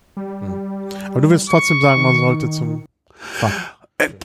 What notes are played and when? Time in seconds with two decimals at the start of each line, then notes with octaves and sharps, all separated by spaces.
0.17 G3
1.50 C#6
1.97 D#3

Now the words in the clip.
Mhm. Aber du willst trotzdem sagen, man sollte zum Fach.